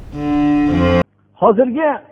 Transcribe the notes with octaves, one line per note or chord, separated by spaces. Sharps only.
D3
F2 F3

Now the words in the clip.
Hozirgi